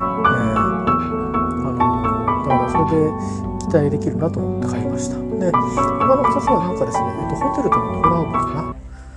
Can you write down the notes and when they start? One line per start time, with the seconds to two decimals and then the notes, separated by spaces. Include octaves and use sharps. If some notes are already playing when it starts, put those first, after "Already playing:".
Already playing: F#3 C#4 B5 C#6 E6
0.17 A3
0.25 D6 F#6
0.41 A2
0.56 C#6 E6
0.63 F#3
0.87 E2 C#6 E6
1.11 A3
1.34 E2 C#6 E6
1.57 B2
1.80 E2 A5 C#6
2.03 A3 C#6 E6
2.27 E2 B5 D6
2.50 B2 G5 B5
2.74 G2 A5 C#6
2.97 A3
3.21 G2
3.44 F#3
3.68 G2
3.90 A3
4.15 G2
4.38 F#3
4.61 B2
4.85 C#4
5.07 B2
5.31 A3
5.54 B2 B5 D6
5.77 C#4 C#6 E6
6.00 B2 C#6 E6
6.24 A3 B5 D6
6.47 C#4 A5 C#6
6.70 A3
6.94 F#2 G5 B5
7.17 E3
7.41 C#4 A5 C#6
7.64 A3
7.72 B5 D6
7.88 F#2
8.04 B5 D6
8.11 E3
8.34 B2 C#6 E6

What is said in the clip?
えー、あのー、だからそれで期待できるなと思って買いました。で 他の2つはなんかですね、えっと、ホテルとのコラボかな。